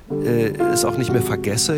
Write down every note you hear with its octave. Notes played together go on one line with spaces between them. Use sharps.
D3 G3
F4
C3 F3 G#3 F#4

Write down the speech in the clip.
äh, es auch nicht mehr vergesse.